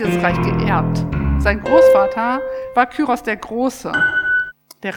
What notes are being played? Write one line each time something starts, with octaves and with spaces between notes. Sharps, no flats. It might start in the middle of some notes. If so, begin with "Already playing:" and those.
F3
E1
C#2
C5
F#6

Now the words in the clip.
dieses Reich geerbt. Sein Großvater war Kyros der Große, der